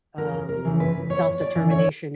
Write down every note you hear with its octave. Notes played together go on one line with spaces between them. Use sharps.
E2 A#4
A#4
C#3 E3
B4
E2 C#5
D5
C#3 E3
C#5